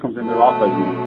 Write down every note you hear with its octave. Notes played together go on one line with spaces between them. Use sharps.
B2 F#3 A3